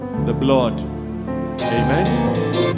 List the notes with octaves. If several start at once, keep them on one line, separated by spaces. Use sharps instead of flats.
B2 F3 G3 D#5 G5 G#5
A#2 A#3 B3
D3
E4 F4 G4 A#4 C5 C#5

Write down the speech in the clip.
the blood. Amen.